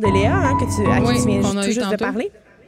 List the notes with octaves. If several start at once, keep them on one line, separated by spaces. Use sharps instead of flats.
G#1 F#2 C#3 B5
B5
C#2 B2 G#3 B3 C#6